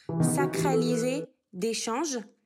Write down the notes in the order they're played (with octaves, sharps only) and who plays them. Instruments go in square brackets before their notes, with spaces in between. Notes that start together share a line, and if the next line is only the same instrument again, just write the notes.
[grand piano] E3
[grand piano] D#3 [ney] B3
[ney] F#4
[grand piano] E3 [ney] G4
[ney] A4
B4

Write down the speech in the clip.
sacralisé d'échange,